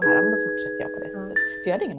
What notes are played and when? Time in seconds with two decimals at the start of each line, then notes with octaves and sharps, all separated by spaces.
0.02 D#4 G#4 B4 G#6
1.36 A6